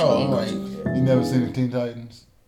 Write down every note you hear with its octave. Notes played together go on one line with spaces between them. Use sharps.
G2 D#3 C4 A4 G5 D#6
G3
E1 E2 G2 F#3 E5 A6
E3 B3 C#4 D4 G#4 F5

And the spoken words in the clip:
Oh, the alright. cartoon, yeah. You never seen the Teen Titans?